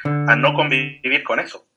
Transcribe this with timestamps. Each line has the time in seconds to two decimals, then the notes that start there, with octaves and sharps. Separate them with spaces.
0.05 D3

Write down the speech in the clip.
a no convivir con eso.